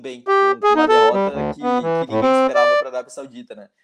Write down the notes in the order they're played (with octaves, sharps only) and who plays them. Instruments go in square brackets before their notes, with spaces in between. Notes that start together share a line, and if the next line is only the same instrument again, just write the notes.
[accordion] G4
G#4
D#4
A4
G3
D2
B3
E3
A2
C4
D5